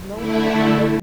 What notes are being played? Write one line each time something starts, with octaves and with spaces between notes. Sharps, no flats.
D3 A3 E4